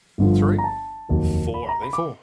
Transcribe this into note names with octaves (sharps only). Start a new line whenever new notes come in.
G1 G2 D3 F3
A#5
A5
F1 D#2 D#3 F#3
B5
A#5
B5
D6